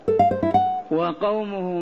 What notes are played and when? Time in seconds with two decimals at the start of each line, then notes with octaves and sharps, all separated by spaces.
0.08 A4
0.19 F5
0.31 C5
0.43 E4
0.54 F#5